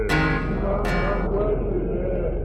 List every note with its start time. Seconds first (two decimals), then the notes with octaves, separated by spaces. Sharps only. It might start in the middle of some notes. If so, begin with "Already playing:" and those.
0.09 F2 C3 D#3 G#3 C#4
0.85 F2 D3 F3 G#3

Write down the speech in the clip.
သိမှန်ခံွယ်ရည်လေ